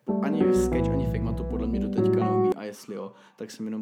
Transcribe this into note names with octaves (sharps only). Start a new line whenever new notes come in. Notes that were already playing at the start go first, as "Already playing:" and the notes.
G3 A3
B3
F#3
B1
E3
A2
B1
B1
B3
G3
A2 F#3
F#4